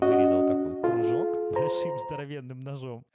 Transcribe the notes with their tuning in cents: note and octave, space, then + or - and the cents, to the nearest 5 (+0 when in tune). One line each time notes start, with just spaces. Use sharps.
C#4 +35 F#4 +0 D#5 +0
F4 +0 A4 -45
C5 -15 A#5 +0